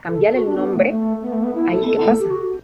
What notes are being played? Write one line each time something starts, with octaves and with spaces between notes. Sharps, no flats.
A4
A4
F#4
D4
B3
A3
A3
B3
A3
B3
E4
A4
A4
G4
F#4